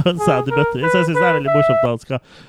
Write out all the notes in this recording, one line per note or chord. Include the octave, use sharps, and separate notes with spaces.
G#4
A#4
B4
B4
E5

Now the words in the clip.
sæd i bøttevis. Så jeg syns det er veldig morsomt at han skal